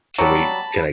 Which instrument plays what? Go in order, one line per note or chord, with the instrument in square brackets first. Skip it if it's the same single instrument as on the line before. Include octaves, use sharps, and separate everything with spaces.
[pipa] F#3 G3 [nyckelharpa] A5 B5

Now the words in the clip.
can we can I